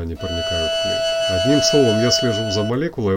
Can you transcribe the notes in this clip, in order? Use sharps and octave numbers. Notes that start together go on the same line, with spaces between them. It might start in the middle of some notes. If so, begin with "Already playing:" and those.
E5 F#6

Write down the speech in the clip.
они проникают в клетку. Одним словом, я слежу за молекулой